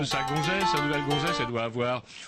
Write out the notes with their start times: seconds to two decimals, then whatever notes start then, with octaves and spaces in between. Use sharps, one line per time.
0.11 A3 G5
0.28 C4
0.36 G#5
0.44 F4
0.61 A3 A5
0.77 D4
0.93 F4
1.11 A#3 G5
1.27 D4 D5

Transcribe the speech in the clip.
de sa gonzesse, sa nouvelle gonzesse, elle doit avoir...